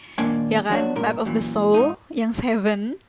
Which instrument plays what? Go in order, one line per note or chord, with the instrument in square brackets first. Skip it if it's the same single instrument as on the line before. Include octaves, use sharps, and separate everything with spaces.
[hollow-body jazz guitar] D#2 A#2 A#3 D4 D5 G#5
F3 F#3 D4 F#4 C#5
G2 A#2 A#4
F#2 A#2 E3
G#2 D#4